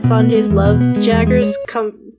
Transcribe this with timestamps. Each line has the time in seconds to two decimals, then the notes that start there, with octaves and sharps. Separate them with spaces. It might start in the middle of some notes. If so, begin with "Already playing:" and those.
0.04 B2
0.20 B3
0.35 G#3
0.50 E2
0.65 B2
0.81 B3
0.96 G#3
1.12 E2
1.27 G#3
1.42 C#5